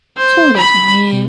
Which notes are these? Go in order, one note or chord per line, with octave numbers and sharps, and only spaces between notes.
C5
B5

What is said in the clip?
そうですね。